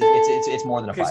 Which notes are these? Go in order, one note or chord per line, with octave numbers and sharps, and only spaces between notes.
A4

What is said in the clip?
It's it's it's, it's more than a Okay, five.